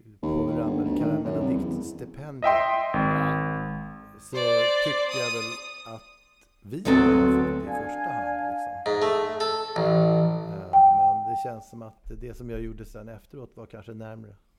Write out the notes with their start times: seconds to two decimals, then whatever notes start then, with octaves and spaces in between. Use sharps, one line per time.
0.22 D#2
0.47 D#2
0.65 G1
0.85 D2
0.99 D#3
1.24 F#2
1.41 C2
1.55 E2
2.42 D#5 E5 G5 C6
2.94 G#1
4.33 C5 D5
5.10 D#6
6.85 D2 F#3 B3 C4 A4
7.67 D4 F5 G#5
8.86 G#2
9.02 A3
9.40 A4
9.76 A1
10.73 G5